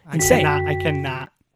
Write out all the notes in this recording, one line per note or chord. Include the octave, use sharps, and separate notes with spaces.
F#2 D3 F#4 G5 B6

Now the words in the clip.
Insane. I cannot, I cannot